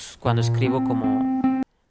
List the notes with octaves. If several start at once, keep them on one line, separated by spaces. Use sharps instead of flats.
A#2
C4
C4
C4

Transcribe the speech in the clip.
cuando escribo como